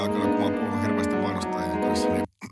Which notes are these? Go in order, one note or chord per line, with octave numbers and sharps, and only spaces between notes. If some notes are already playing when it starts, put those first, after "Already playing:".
Already playing: G#3 D#4
A#3
D4
B3
A#3 D4
G#3
F#3
F#3 D#4
G#3
B3
A#3
B3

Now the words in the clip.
aikana, kun mä oon puhunut hirveästi mainostajien kanssa, niin,